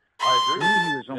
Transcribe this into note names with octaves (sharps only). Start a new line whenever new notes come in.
C6
A5